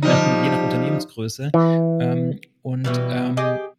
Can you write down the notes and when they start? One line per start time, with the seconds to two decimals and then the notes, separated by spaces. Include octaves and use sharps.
0.02 F3 G3 D#4
1.54 E3
2.84 B2 E3 G3
3.37 G4 G#4 D#5